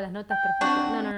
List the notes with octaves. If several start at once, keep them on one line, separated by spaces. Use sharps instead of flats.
G5
C4 D4 F#4